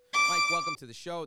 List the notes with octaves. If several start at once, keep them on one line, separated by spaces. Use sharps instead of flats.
D6